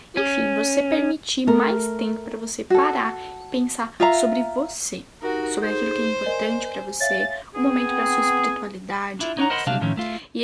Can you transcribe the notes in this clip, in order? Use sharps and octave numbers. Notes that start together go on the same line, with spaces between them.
C#4
A3 A#4
F#4 A4
F4 E5 F5 A#5
D#4 F#4 G4 A#4
D#4 G#4 A4 C5 G6
A#4 D5 D#5 G#5
C#5 E5 F5 A6
B3 C4 G#4
D4 E4 F4
D#4 C#5 D5 F#5 A#5
A#4 C5 D#5 F#5 B5 C6
C#2 C3 G3 D4 F5 A5
A2 D#3 F3 A3 C#4
A3 F4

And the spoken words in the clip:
Enfim, você permitir mais tempo para você parar e pensar sobre você sobre aquilo que é importante para você, um momento para sua espiritualidade, enfim. E